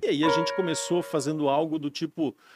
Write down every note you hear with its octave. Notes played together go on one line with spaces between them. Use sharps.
A#4 C#5 B5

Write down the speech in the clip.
E aí a gente começou fazendo algo do tipo